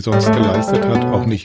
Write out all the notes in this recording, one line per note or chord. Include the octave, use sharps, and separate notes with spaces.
A2 G3
A2
A3
C3
A3
E3
G3 A3
G3
A3
G3
B2 B3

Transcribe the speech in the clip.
sonst geleistet hat, auch nicht